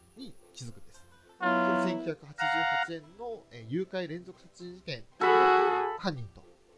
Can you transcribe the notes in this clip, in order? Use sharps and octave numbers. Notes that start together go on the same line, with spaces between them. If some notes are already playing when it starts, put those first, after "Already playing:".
F#3 B3 E4 F4
F5 F#5 A#5
F#4 G#4 A4 B5